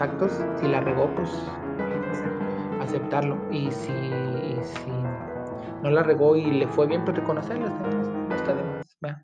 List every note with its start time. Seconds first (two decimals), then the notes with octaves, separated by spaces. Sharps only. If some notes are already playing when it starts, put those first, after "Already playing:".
Already playing: F2 E3
0.08 C#3 A3
0.23 F2 A#3
0.39 E3 E4
0.54 F2
0.63 F4
0.70 C#3
0.86 E2
1.02 C#3
1.17 E2
1.33 E3
1.47 E2
1.63 C#3
1.79 G2 B4
1.91 B4
1.94 D3
2.03 C5
2.10 D3 B4
2.25 G2 A#4
2.41 G2
2.57 D3
2.72 G2 A4
2.87 D#3 A4
3.02 D#3 A4
3.19 G2 A4
3.34 G2
3.42 A4
3.49 D#3
3.65 A2 A#4
3.80 E3
3.88 C5
3.95 E3
4.12 A2 B4
4.28 A2
4.34 A#4
4.43 E3
4.58 E2 B4
4.73 B2
4.89 B2
5.04 E2 C5
5.20 E2
5.28 B4
5.35 B2
5.50 A2
5.67 E3
5.82 E3
5.98 A2
6.13 A2
6.28 E3
6.44 A2 A4
6.60 E3
6.68 G#4
6.75 E3
6.90 A2 F#4
7.07 A2
7.14 D#4
7.22 E3
7.37 G#2
7.53 D#3
7.61 F4
7.69 D#3
7.84 G#2 A#4
7.99 G#2
8.14 D#3
8.30 F2 B4
8.46 C#3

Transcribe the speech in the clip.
actos, si la regó, pues aceptarlo. aceptarlo. Y si, y si no la regó y le fue bien, pues reconocerlo, está bien, está, no está de más.